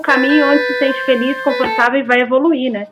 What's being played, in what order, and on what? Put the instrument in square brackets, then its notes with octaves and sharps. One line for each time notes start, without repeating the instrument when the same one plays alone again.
[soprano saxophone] B4 [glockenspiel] A6
[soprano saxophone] B4 [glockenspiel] G6
[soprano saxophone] C5
B4
A4